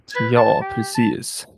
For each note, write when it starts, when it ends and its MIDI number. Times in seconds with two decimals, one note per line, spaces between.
0.15 0.28 71
0.36 0.61 81
0.61 0.89 67
0.95 1.09 81